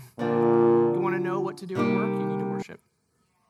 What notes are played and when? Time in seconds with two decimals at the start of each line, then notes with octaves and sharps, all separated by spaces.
0.19 A#2 D3 F3 C4 F4
1.75 C3 G3 A#3 D#4 G4